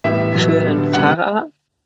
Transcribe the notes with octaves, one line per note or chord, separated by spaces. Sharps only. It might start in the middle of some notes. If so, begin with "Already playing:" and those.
A2 E3 G3 B3 E5
B2 F#3 B3
D3 G3 B3
C#3 G3 B3 F#5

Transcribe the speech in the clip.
für einen Pfarrer